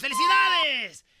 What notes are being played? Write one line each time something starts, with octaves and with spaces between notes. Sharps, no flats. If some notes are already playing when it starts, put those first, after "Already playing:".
C6